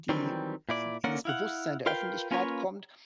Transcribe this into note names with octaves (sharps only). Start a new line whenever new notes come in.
D#3 E3 F#3 G3 C4
A#2 E4 D5
D3 A#3 C#4 A#4 D5 F#5
E4 F5 F#5
F4 A#4 B4 F5 G5
A#3 C#4 F4 A#4 B4 C#5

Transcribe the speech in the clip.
die in, das Bewusstsein der Öffentlichkeit kommt